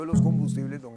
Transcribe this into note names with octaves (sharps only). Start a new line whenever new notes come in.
C3 F3 G#3